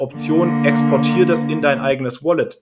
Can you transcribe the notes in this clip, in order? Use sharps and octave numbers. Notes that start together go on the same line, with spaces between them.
D3 A#3